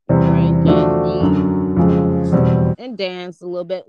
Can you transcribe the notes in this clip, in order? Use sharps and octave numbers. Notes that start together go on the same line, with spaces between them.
E2 C3 E3 G3 C4
D3 F3 A3 D4 F#4
F#2 D3 F#3
F2 C#3 F3 G#3
E2 B2 G3 C4